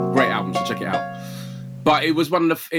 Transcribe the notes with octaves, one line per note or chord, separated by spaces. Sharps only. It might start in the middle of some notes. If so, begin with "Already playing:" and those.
Already playing: C3 F#3 A#3
C#5 F5
C#5 F5
C#5 F5